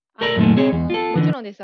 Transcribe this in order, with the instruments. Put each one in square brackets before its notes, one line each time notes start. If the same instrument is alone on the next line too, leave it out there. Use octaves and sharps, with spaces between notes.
[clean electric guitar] A4 A#4 D5 A#5 B5
F#2 A#2 D#3 A3
C4 G#4 C#5
E2
F4 A4
D3 E3